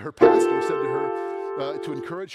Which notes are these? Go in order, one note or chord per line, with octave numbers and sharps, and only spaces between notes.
F4 G4 A4